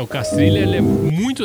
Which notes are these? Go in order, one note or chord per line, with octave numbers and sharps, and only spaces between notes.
D#5
G2
D#2
G4
C2
E4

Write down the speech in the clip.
o Castrilli ele é muito